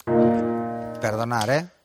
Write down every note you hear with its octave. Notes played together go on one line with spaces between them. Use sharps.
A#2 A#3 D#4